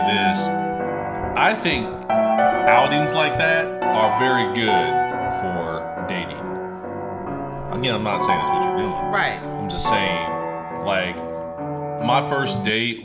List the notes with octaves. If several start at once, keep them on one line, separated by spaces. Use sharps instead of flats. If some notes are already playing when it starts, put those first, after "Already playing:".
Already playing: G1 G2 F#5 A5
E3
G1
B1
F#3
A2 E5 G5
D5 F#5
B1
D5 F#5
B2
F#3
B1 F#5 A5
G5 B5
B2
B2 F#5 A5
F#1
E2
F#1
F#2
G1
C#3
F#2
D2 B5
C#6
G5 B5
F#3
D3
D3
E2 A5 C#6
E2
E2
E2
D3
D3
G2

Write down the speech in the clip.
this. I think outings like that are very good for dating. Again, I'm not saying that's what you're doing. right. I'm just saying, like, my first date